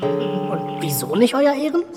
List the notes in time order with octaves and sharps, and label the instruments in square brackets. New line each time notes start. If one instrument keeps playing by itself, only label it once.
[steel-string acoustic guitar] D3 F#3 G#4 G5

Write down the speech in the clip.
Und wieso nicht, Euer Ehren?